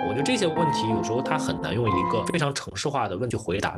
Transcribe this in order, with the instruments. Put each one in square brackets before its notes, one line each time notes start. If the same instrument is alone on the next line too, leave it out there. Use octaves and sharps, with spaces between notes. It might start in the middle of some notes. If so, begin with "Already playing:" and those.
Already playing: [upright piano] C4 [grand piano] G5 G#5
[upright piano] A4
[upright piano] A3 [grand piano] A#5
[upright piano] F4
C4
A4
[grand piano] C6
[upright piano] F3 [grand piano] B5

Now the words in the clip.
我觉得这些问题有时候它很很难用一个非常城市化的问去回答。